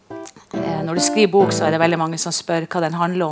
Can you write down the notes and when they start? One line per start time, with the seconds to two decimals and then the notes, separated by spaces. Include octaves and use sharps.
0.10 E4 G4
0.53 E2 B2 G3 E4 G4
0.97 D4 F4
1.40 A2 E3 G3
1.82 G4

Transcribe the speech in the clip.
Eh, når du skriver bok, så er det veldig mange som spør hva den handler